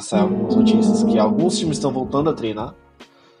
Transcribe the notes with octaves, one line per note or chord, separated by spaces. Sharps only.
F#3 G#3
G#3 A#3
A3 B3
G#3 A#3
G#3 A#3
G#3 A#3